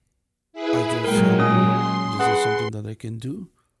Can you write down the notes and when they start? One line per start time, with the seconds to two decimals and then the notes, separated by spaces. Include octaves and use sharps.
0.53 E4 G#4 B4
1.04 A#2 F#3 G#3 A#4 G5
1.39 C#4 D#6
1.71 C6
2.19 G#4 B4 F#5